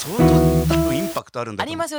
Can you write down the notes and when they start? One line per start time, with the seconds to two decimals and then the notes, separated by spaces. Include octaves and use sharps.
0.19 D2 D#3 E3 B3 E4 F#4
0.70 E4